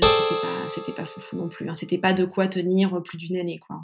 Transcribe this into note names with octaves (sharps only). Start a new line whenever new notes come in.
G#4 A4 C5 D5 G5